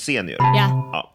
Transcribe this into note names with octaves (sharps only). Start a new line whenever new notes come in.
C3 A5 B5